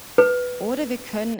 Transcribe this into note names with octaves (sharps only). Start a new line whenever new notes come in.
B4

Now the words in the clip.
Oder wir können